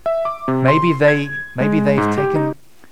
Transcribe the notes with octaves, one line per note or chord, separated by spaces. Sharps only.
E5
D6
C3
C6
G#6
G#3
G#2
G4
D#4